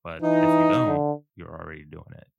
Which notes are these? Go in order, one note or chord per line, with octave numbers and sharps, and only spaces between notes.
E3 D#4
D3